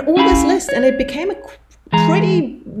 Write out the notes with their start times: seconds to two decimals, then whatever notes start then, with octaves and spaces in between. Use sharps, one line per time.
0.17 C#4 E4 G4 F5 A#5 B5
0.69 C#5
1.93 E3 G#3 G#4 A#5